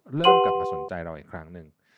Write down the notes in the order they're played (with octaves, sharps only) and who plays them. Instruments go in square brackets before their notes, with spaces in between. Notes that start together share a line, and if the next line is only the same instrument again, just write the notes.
[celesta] G4 B4 F#5 C6 D#7 F#7